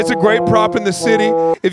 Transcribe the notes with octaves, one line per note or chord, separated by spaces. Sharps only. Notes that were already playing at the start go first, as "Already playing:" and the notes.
Already playing: E3
F3
E3